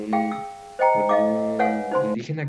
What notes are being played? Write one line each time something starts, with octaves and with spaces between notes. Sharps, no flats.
G#4 F5 G5
E6
C5 D#5 G5 A#5
D#5 F5 D6
B4 C#5 F5 F#5 G#5
D#4 C5 C6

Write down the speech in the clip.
un, con un indígena,